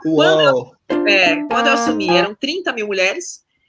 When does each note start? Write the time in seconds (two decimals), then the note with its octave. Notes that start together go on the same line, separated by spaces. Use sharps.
0.90 D4 F4 C5
1.22 D4 E5
1.51 A#3 A#4 G#5 A5
1.87 G#2 D#4
2.08 F3 G#5